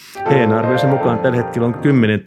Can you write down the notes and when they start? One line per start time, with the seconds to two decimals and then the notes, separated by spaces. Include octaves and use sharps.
0.15 G4
0.25 A#2 G3 C4 F4 A4
0.62 C5 D#5
0.74 D5 F5
0.88 G4 A#4
0.99 F2 D3 G3 D4 A4
1.36 G4 A#4
1.73 C3 D#3 A#3 D#4